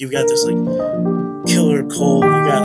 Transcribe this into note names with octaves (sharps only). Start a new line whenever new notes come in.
D3 A#4
F3 A#3 D4
D3 C5
D#5
F3 A#3 D4
G4
D3
F3 A#3 D4
D3
F3 A#3 D4
D#3 G4
G#3